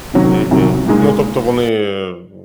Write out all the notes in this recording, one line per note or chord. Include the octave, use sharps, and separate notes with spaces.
C3 D#3 F#3 C#4
C2 C3 D#3 F#3
A#2 G#3 D#4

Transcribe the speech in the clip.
Угу. Ну тобто вони